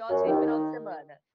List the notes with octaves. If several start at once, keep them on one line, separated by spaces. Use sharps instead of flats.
F#2 F#3
D#2 D#3
D#3